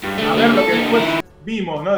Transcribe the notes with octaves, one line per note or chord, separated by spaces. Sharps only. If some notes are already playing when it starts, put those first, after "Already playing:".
G2
D3 A3
D3 A#3
A4
D3 A#3
D#3 E4